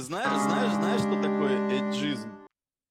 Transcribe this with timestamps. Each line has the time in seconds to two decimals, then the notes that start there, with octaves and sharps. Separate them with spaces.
0.25 C#3 G#3 D4 G4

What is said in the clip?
знаешь, знаешь, знаешь, что такое эджизм?